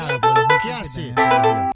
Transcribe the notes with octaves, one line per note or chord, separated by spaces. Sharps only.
B4
A4
A4
B4
C4 E4 G4 A4
B4
A4